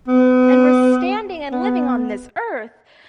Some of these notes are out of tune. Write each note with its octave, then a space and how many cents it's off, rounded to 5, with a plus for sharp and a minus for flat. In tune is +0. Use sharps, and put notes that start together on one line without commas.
B3 +40
B3 +10